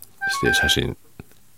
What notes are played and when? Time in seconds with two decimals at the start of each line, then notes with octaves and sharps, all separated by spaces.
0.22 G5
0.33 C#6
0.45 G5